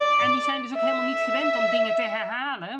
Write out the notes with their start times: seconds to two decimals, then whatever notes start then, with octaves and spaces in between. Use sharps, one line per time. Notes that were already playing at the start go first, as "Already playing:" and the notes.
Already playing: D5
0.75 E5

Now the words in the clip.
En die zijn dus ook helemaal niet gewend om dingen te herhalen.